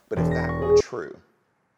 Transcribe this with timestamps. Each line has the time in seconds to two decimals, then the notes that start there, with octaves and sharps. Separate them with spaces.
0.16 E1
0.31 A#6
0.49 C#6
0.62 G#4